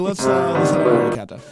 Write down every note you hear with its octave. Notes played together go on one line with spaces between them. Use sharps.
G#2 C3
D#3 G3 B3 D4
B2
A#2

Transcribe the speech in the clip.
Let's uh let's head on over to Kata.